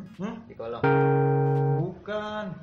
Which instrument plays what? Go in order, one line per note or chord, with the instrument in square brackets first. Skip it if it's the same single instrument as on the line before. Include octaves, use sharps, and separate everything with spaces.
[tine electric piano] C#3 A#4 G5